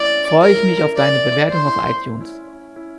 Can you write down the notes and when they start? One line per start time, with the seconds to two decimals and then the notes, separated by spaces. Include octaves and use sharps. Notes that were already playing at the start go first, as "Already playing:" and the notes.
Already playing: D5
0.41 A#4
0.96 D5
1.50 C5